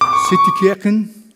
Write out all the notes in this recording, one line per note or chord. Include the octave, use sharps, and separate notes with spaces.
D6
C#6
C#6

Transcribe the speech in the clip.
sitt i kjeken,